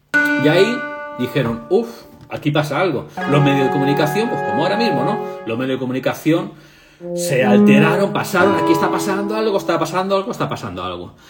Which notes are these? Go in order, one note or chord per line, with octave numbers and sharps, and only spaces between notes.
D4 F#6
F#3 G#4
F3
G#3
E4 G#4 D5